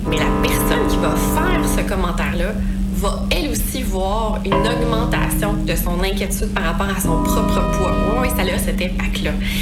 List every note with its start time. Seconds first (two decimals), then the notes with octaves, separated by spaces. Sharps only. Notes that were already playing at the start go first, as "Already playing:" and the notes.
0.05 C3 D#3 B3 D4 A4
4.52 C3 D#3 C#5 E5 B5 C6
7.05 E2 G2 D4 D#5 B5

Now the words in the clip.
Mais la personne qui va faire ce commentaire-là va elle aussi voir une augmentation de son inquiétude par rapport à son propre poids. Oui, ça a cet impact-là.